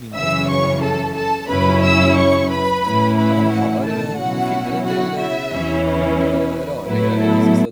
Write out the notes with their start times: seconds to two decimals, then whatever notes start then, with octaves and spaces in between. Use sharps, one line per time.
0.15 F#2 C#3 E3 C#4 E5 E6
0.49 C#5 C#6
0.82 A4 A5
1.15 A4 A5
1.49 F#2 C#3 F#3 C#4 E4 B4 B5
1.82 E5 E6
2.16 C#5 C#6
2.49 B4 B5
2.84 A2 E3 C#4 E4
3.16 B4 B5
3.50 F#4 F#5
3.83 A4 A5
4.17 B2 F#3 C#4 E4 F#4 F#5
4.84 F#4 F#5
5.18 E4 E5
5.51 E2 E3 C#4 E4
5.85 B4
6.86 A2 F#3 B3 E4 B4
7.20 A4